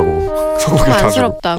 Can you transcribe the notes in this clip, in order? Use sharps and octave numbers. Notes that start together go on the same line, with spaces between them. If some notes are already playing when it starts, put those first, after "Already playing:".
Already playing: G4
D#4
D#4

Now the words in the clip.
있다고 소고기 좀 다. 안쓰럽다.